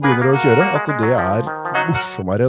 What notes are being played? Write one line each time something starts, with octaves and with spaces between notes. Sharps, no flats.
A#3 G#4 B4
B3
A#3
F#4 A#4
A#3
G#3
G#3
F#3
F3
D#3
F3
F#3 D#4 F#4
F#4 A#4